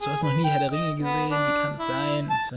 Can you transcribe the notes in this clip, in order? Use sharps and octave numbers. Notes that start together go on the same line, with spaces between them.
G#4
B4
G5
D#5
B3
D4
E4
A5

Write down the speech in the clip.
du hast noch nie Herr der Ringe gesehen, wie kann es sein? So,